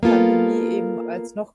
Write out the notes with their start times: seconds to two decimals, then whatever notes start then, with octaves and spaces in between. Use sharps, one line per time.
0.03 A#3 B3 F4 A4